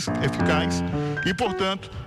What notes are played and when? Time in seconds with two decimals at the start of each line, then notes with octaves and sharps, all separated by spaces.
0.07 A#1
0.40 F2
0.93 D3
1.17 G6
1.46 F#4